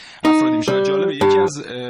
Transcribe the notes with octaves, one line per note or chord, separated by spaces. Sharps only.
D#4
G3
G2